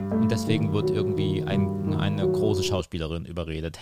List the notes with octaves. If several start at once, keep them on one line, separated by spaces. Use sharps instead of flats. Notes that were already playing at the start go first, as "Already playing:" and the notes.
Already playing: G2
A3
D#3
F#3
D#3
G2
D#3
F#3